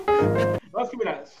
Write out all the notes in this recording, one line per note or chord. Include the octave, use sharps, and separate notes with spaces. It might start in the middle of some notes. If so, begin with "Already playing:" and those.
G#4
G#1 G#2 F3 G#3 A#4
C5